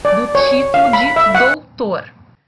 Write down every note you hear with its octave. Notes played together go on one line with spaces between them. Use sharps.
D5
C#5
F5
B5
E5
F#5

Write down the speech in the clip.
do título de doutor.